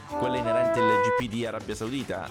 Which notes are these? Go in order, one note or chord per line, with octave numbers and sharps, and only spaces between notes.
C3 E3 B3 D4
E4
E3 B3 B4